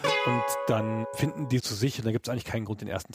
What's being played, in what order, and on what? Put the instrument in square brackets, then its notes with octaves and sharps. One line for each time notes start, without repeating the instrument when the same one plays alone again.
[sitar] G#4 B4 C#5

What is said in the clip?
und dann finden die zu sich und da gibt es eigentlich keinen Grund, den ersten